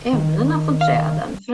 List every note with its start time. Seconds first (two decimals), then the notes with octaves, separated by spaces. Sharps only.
0.13 D#3
0.81 F5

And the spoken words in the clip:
ämnena från träden för